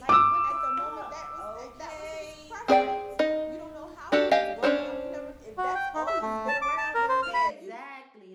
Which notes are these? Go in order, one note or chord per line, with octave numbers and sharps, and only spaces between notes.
D6 E6
C4 G#4 D5 G5
D#4 D#5
D4 F#4 G4 A4
G4 D#5 F5 G#5
C#4 D4 A4 C5 C#5
F#4
G5
D#4
E5
A3
A5
D6
A5
A#4
C5
F6
B5